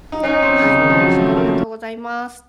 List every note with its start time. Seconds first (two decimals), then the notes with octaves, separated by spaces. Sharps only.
0.12 D#4
0.23 C#4 D#4
0.42 C4
0.62 C#3
0.80 D#3
0.90 F3
1.00 F#3
1.18 A3
1.37 A#3